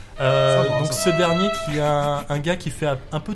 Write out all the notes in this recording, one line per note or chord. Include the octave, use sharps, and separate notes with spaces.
D#5
E5